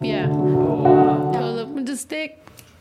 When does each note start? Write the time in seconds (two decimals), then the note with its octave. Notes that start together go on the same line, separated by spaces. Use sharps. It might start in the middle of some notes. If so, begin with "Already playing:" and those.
Already playing: D2
0.09 A3
0.23 D3
0.39 F#3
0.54 D2
0.69 A3
0.84 D3 F#4
1.00 F#3